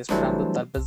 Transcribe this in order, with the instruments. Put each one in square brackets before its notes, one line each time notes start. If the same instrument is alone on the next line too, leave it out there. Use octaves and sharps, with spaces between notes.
[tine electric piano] E3 F#3 G3 A3 D4 C5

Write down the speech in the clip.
esperando tal vez